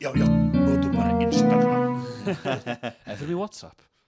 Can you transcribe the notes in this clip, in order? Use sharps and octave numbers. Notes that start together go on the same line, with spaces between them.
D2 C3 E3 A3 D4
E2 C#3 F#3 B3 C#4
E2 C#3 F#3 A#3 B3
C3 E3 A3 B3 D4
C3